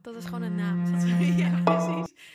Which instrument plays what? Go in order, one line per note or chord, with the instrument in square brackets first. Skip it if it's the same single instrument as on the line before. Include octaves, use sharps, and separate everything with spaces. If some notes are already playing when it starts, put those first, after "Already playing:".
[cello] F3
[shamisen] E3